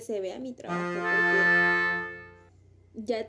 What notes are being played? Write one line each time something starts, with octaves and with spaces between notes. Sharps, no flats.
F3
A4